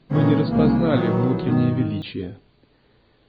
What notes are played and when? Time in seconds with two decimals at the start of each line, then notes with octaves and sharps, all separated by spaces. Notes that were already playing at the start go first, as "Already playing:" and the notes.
0.11 A#2 D#3 E3 G#3 C#4
0.51 C2 C#3 G#3 A#3
0.91 A#1 D#3 E3 F#3
1.42 G1 A2 D#3